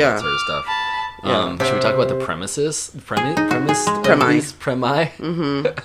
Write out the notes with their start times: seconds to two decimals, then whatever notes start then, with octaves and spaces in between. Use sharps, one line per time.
0.22 D6 F6
0.66 A5 B5
1.60 C3
3.17 G#4
3.37 D#4
3.51 F#4
3.69 G#4
3.87 G#3
4.04 D#5
4.21 A4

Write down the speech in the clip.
Yeah. that sort of stuff. Yeah. Um, should we talk about the premises, premise, premise of premi. these premi Mm-hmm.